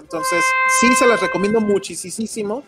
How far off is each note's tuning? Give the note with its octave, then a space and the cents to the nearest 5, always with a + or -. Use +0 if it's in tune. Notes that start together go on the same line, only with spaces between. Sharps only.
C5 -10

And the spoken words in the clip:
entonces sí se las recomiendo muchísimo.